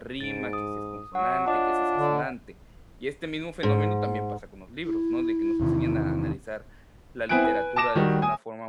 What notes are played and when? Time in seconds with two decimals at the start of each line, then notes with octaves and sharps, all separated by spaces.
0.20 G#2 A6 D7
0.53 D#6
1.15 F#3 F#5
1.47 D4 F4 C#5 D#5 F#5
1.96 D3
3.63 G#2
4.85 E4
5.60 E2 C3 D#3
7.29 B3 C4 E4 G#5 F#6 D7
7.44 B4 G#5
7.76 A5 D6 A#6 E7
7.95 D#3 G3 F#4
8.22 G#5 D#6